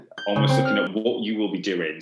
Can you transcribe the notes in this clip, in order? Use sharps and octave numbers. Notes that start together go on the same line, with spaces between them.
G6
C#3
C4
F6